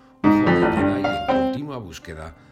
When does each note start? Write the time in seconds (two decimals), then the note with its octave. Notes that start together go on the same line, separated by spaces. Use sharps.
0.24 G#2
0.47 F2
0.62 A1
0.77 G2
1.04 F5
1.28 C4